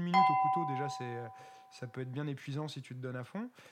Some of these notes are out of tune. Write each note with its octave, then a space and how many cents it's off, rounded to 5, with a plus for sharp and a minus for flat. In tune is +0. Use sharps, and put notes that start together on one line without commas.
G5 -40 B5 +20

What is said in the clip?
minute au couteau, déjà c'est, euh, ça peut être bien épuisant si tu te donnes à fond.